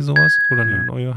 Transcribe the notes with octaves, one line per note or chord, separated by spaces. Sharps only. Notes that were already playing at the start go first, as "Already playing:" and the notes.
G#6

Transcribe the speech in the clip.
sowas? Oder eine Ja. neue